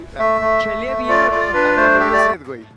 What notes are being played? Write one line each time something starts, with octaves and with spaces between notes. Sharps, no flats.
A3 E5
A3
A3
A3
F4 D5
F4 D5
D4 B4
A3 C5
G4 E5
D5